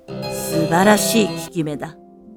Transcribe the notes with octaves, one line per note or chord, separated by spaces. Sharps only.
C2
C2 G#5
C2
C3 D5
C2
C2 D#5
E3
E3
E3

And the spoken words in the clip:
素晴らしい効き目だ。